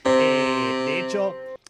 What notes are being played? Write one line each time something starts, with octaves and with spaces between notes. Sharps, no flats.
C3 C4